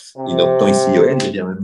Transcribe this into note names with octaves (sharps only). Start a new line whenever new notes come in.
C3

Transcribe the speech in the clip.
il entend ici Yoel, il dit